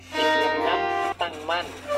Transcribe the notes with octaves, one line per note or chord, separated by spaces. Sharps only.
D#4 A#4
F4 G4